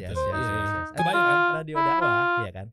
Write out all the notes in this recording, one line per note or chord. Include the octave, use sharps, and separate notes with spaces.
C5
D#4
G#5
F4
E4
F4